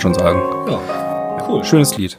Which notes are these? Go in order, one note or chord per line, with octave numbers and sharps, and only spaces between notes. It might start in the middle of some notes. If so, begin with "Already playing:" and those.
Already playing: C4
F#2 C5
F#2 C#5
D#3
F#3
C#3 D#5
D#4
G#3
C4
D#3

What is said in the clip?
schon sagen. ja. Cool. Schönes Lied.